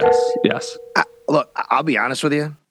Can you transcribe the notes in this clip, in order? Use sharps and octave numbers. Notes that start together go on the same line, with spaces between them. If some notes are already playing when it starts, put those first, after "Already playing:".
A#4 B4 F#5 A5